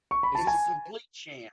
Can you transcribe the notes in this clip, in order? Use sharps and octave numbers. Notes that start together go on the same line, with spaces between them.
C#6
B5
A5
G#5